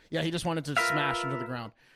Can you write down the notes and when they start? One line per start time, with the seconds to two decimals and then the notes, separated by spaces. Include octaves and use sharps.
0.77 F4 A#4 B4 E5 F5